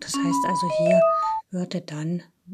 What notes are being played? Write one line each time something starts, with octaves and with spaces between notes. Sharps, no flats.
C#4
B5
B5
D#5
E5
D#6
A5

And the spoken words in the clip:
Das heißt also, hier würde dann